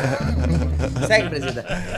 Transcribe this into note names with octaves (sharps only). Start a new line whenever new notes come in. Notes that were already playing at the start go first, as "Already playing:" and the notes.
D#2 D3 A3 A#3
C#4
B3
C2 A#2 C#4
D4
C#4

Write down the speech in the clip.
Segue, presidente.